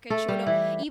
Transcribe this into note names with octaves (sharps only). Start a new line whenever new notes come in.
A3 A4
G3 G4
E3 E4